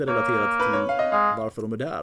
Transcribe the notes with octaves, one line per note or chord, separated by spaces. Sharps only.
A#3 C#5
B4
C#5
F5
D#5
G#3 F5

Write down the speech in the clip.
är relaterat till varför de är där.